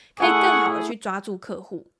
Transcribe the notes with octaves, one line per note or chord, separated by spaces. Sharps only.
A3 E4 G#4 F#5 G#5 C#6